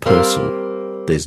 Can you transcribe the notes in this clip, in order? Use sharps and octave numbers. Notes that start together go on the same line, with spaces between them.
G3 A#3 C4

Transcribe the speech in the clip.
person. There's